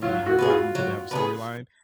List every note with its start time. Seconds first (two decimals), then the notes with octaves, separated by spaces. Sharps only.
0.01 F#3 F4
0.26 F#4
0.39 B3 D4 G#4
0.50 F4
0.75 F#3
1.11 B3 D4
1.15 G#4